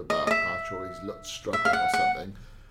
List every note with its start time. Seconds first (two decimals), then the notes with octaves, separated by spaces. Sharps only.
0.10 D#5
0.27 D#5
0.31 E5
1.53 E5
1.65 F5
1.73 F#5
1.93 F#5